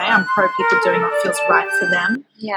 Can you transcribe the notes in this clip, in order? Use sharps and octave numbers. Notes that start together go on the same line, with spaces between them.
F#6
C6
A#4
A4
D5
A5
G4
G6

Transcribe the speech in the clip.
I'm pro people doing what feels right for them Yeah.